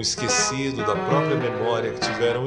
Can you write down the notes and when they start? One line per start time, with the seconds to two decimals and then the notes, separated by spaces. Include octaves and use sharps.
0.18 G#3
0.28 B3
0.38 G#3
0.79 G#3
0.95 F#3
1.10 D#3
1.40 B2
2.02 G#2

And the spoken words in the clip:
esquecido da própria memória que tiveram